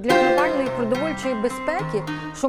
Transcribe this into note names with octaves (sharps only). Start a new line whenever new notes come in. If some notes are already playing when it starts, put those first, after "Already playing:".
F4 G4 C5
G2
C3
G3
C4
C4
D#3
D#4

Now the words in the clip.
для глобальної продовольчої безпеки, що,